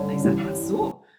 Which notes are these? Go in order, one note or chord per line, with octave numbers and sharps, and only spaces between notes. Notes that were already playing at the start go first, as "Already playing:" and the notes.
Already playing: G2 D3 C#4
E3 G3 C#4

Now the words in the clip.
Dann ich gesagt, ach so.